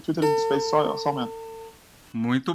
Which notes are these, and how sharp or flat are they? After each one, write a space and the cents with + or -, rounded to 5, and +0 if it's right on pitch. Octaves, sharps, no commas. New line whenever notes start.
A4 +40